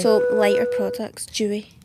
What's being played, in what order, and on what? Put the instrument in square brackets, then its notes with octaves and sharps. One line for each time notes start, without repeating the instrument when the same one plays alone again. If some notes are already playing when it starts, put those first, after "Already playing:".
[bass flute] B4